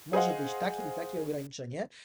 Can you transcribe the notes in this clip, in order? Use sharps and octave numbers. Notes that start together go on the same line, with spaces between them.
G#4 C5 D#5 F5 F#5